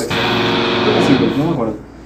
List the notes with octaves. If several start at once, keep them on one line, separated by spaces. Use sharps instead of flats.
F#2 A#2